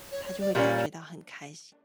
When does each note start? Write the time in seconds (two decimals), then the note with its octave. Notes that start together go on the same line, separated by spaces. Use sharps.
0.11 C#5
0.25 C#5
0.40 D5
0.55 A#2 G3 A#3 C#4 D5